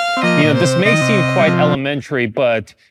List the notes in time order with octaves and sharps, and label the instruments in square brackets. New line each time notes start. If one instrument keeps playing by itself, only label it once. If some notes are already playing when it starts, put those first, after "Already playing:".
Already playing: [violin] F5
[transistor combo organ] C4
[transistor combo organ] F3 A#3 [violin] D#5
[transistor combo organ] A#2
[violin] C5
[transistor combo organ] C3
[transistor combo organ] C3 [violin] D#5
[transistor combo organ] D#3
C3
G3
C3 F3